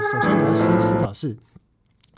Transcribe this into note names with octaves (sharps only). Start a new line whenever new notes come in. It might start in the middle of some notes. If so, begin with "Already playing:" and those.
Already playing: G#4
A2 E3 A3 D4
B1 A2 F3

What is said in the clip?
首先，你要先思考是